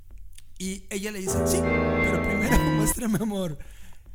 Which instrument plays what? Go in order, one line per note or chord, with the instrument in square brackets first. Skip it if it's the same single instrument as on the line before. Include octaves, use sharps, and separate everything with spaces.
[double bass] E2 A3 [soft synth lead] G4
[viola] D#3 G4 [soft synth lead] C7
[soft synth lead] D#3 [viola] F3 B5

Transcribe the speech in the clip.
Y ella le dice, sí, pero primero muéstrame amor.